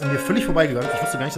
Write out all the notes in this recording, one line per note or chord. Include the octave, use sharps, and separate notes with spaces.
C#4 C5
G3 A#4 C5 F5